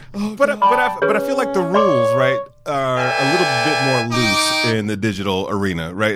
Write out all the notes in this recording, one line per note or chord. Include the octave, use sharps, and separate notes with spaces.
D5 G5 A5 B5
C#4 G#4 B4 C#5
C#5 D5 C6 D6
A4 B4 D5 E5 G5 G#5
D#4 G5 D6